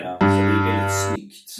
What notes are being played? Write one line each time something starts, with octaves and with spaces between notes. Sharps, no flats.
G2